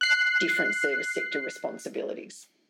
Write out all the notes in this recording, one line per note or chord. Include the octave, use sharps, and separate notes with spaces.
F#6 C7